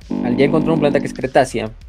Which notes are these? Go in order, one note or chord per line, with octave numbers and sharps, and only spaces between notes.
G1